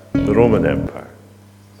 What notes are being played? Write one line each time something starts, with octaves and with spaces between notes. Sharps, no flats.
E1 D2 C#3 C#4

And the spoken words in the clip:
the Roman Empire,